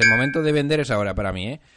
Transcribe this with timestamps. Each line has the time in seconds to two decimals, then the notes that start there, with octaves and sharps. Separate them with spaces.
0.02 G6 G#6 C#7 D7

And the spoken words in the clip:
El momento de vender es ahora para mí, ¿eh?